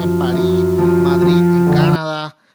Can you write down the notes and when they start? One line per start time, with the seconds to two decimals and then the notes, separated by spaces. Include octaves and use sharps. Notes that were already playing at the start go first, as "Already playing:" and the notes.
Already playing: F#2 F3
0.33 F#2
0.78 F3
1.22 F3
1.67 D3